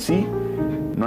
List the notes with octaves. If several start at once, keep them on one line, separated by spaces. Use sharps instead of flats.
A#1 A#2 G#3 G#4
G4
D2 C3 D#3 G#3 D#4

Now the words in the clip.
sí no